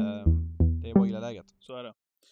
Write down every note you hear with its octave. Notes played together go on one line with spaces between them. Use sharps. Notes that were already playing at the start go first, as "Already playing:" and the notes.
Already playing: A3
E2
E2
G3